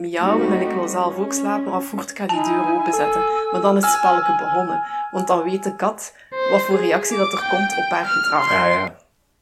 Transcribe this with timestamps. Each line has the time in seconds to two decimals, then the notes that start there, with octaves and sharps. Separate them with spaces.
0.20 G3 A3 C4 D#4 F#4 G4
0.95 C#4
2.29 D#4 E4 G#5 A5
2.93 A4 E6
3.83 G#5 E6 F6
6.35 C5
6.74 G#4
7.13 D6
7.42 G5
7.72 G5
8.06 F6
8.39 C6